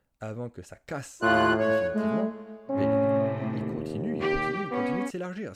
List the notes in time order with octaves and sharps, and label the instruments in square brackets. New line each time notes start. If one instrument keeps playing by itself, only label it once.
[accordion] D#2 F4 F#6 [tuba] A2
[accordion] C#5
[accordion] G#3 [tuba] A3
[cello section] A2 C3 [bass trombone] C#4
[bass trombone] D#2
[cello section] G4
[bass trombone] B3 [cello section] C#4